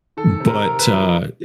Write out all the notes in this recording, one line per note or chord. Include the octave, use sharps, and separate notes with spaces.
D#3 A4
C3
A#4
C3
B4
F2